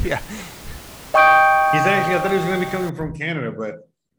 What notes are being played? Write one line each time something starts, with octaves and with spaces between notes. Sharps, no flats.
D#5 G5 C#6 D#6 G6 D7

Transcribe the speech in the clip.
yeah. He's actually. I thought he was going to be coming from Canada, but